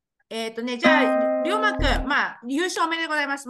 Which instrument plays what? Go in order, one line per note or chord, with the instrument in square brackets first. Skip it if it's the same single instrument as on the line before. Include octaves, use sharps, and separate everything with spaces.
[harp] C4 D#5
[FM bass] D#1